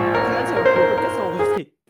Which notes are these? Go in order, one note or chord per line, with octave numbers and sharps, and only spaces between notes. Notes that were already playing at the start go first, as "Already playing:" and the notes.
Already playing: A#1 G#2 F3
A#4
A#4
C5
A#4
A#4
G#4